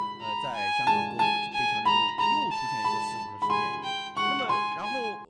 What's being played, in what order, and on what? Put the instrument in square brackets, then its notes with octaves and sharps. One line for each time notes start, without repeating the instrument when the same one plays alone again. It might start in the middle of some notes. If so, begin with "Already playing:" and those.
Already playing: [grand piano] B5
[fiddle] A#5
G#5
[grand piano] A5
[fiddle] G#5 [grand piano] A5
[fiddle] G#5
[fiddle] A#5 [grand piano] B5
[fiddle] A#5 [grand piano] B5
[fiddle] A5
[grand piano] B5
B5
[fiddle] G#5 [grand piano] C6
[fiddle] G5
[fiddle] F#5 [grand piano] C#6
[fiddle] G#5 [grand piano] C6
[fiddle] G#5